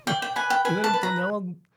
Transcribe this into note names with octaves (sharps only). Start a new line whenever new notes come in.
D5 G5
G5
B4 G#5
G5
B4 G#5
A5
B4
A#5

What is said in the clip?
и нали, то няма...